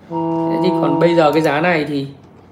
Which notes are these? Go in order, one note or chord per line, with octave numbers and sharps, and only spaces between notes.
E3 A#5